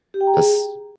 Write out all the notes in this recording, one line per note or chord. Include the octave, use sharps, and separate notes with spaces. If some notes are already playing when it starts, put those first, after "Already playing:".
G4
G5
A#5
G#4